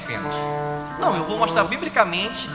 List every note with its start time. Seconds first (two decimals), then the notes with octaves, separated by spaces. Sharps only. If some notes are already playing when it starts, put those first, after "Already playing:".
0.24 D3
0.98 D#3
1.36 E3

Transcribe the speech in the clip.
apenas? Não, eu vou mostrar biblicamente